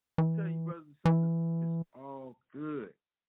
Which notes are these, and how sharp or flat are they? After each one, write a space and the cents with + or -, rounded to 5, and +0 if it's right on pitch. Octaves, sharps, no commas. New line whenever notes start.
E3 -15
E3 +10